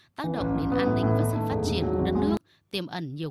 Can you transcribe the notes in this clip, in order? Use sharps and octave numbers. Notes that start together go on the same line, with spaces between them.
E3
A1
A1
B3
A2
A2
D#3
A3
E1
D#3
F#3
G#1
G#3